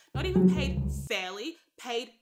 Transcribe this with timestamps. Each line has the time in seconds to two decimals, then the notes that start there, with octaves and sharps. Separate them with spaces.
0.15 C#2
0.36 F#3
0.57 C#2
0.77 C#2